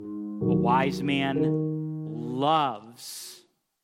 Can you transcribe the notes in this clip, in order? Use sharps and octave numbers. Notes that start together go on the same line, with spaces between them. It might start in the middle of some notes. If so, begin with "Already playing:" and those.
Already playing: G#2
D#2 D#3 F#3
D#3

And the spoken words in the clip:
A wise man loves